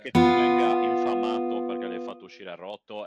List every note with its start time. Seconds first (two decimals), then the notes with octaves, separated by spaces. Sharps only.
0.15 B3 F4